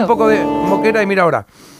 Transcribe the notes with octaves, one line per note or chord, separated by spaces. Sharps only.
D#2 A2 D4